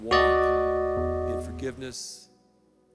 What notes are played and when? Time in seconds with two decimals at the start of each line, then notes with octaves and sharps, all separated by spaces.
0.11 D2 F#4 D5 D#5
0.97 E2